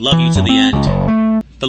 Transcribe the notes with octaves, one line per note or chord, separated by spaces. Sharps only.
E3
F#2
C4
C#2
F#1
A3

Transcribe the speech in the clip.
love you to the end. The